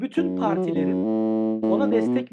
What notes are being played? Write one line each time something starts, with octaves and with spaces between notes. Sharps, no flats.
F#2
E3
F#3
E3
F#2
A2
A2
G#2
A2
B2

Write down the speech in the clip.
bütün partilerin ona destek